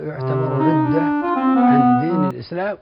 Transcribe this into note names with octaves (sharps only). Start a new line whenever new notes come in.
C3
C3
D#4
D4
F4
C4
B3
F#3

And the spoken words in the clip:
يعتبر ردة عن دين الإسلام